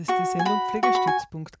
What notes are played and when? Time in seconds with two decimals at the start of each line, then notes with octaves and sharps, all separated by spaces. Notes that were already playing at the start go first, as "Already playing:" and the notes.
0.08 F#4 C#6
0.39 G#5
0.45 F#4 B5
0.83 F#4 C#6
0.95 B5
1.07 G#5